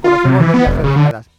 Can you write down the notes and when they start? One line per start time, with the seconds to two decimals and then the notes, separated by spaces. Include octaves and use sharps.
0.04 F4
0.25 C3
0.40 E3
0.54 B3
0.67 F1
0.84 C#3
0.96 D3